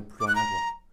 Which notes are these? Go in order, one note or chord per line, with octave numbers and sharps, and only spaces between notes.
D6
F#6
A#5